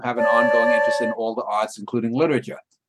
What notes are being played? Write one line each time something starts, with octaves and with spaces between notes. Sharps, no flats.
C#5 D5 A5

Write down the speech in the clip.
have an ongoing interest in all the arts, including literature.